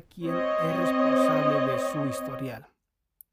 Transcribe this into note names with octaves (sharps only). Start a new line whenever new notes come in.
C4 C#5 D#5